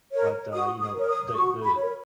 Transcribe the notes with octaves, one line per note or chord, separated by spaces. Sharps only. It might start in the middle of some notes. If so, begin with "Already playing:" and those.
A#4 C#5
F#4 D#6
D#6
A#4 C#5
D#6
D#6
F#4 C#6
B5
A#4 C#5